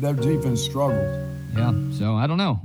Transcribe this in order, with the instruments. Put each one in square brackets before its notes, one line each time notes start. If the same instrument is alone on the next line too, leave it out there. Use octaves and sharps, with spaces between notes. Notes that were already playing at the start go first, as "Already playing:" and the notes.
[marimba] D#2 C#3 F#3 C#4 F#4 [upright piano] A#4
[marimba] D#2 C#3 F#3 C#4 F#4 [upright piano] C#5
[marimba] C#3 F#3 D#4